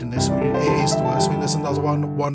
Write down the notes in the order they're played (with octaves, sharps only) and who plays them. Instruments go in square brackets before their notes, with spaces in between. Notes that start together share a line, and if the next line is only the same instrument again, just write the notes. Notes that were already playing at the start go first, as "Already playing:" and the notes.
Already playing: [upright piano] C2 C3 E3 G3
C2 C3 E3 G3 G5
D5
A4
C5
E2 D3 G3 A5
G5
E5
A5
E2 D3 G3 G5
G2 D3 G3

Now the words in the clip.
in this. It is the worst. I mean, there's another one. One